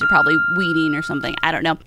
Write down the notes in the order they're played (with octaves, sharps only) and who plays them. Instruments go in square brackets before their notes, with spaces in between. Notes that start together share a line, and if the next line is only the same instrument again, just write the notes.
[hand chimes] F6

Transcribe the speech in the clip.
You're probably weeding or something. I don't know.